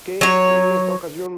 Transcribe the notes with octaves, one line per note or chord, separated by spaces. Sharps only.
F#3 C#5